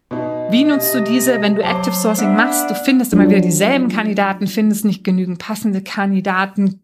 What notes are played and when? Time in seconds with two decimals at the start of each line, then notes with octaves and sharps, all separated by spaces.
0.11 B2 D#4
0.69 C3 D#5
1.63 F#3 C5 A5 D6
2.18 B3 D4 E5
3.13 F3 F#3 D4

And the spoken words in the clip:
wie nutzt du diese, wenn du Active Sourcing machst? Du findest immer wieder dieselben Kandidaten, findest nicht genügend passende Kandidaten.